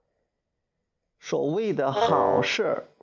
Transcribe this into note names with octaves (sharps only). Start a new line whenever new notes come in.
G#3
A#3
G2